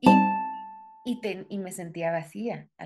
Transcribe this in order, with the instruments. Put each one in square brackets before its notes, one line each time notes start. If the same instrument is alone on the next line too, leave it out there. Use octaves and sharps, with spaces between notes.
[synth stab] G3 C4 D#4 [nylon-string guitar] A5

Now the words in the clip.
Y, y, y me sentía vacía a